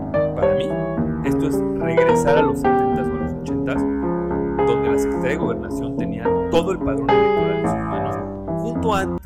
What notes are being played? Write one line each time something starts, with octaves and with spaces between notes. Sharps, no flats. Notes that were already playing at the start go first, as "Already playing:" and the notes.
Already playing: G#1 F#2
D#3 D5
G3 C#5
E3
D#2
C#3
G3
E3
B4
E1 A#4
A#4
C#3 A4
E1 G4
D#2
E1
C#3
C#2
F3
C#2
C#3 G#4
C#2
F3
F1
C#3
F1
F2 A#4
F1
C#3
G3 G#4
E3
A1
G2
G3
E3
F2
F3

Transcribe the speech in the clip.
para mí, esto es regresar a los 70s o a los 80s, donde la Secretaría de Gobernación tenía todo el padrón electoral en sus manos, justo